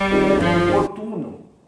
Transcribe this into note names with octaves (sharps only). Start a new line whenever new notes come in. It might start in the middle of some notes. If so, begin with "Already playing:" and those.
Already playing: G3
D#3 G#3 C4 F4
G2 F3
D#3 G#3 C4 F4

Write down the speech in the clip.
é, importuno,